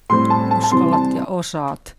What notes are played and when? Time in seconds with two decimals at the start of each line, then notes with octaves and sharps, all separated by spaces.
0.10 A2 G3 C4 C6
0.30 A5
0.51 A5
0.64 A5
0.72 C3 E3 G3 C4 C6
0.93 A5